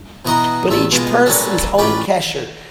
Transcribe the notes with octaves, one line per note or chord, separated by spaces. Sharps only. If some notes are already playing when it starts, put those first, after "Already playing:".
B2 E3 F#4 D#5 A#5 C6
A1 E2 D3 E5 A5
B2 G#3 F4
A#2 F#3 G3 C#4 A4
A1 C#4 F4 B4 D5 G5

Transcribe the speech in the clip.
But each person's own kesher.